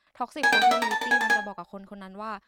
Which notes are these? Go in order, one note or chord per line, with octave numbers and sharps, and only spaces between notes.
G#5
G5
F#5
E5
A#5
A5
A5
G#5
A5
G#5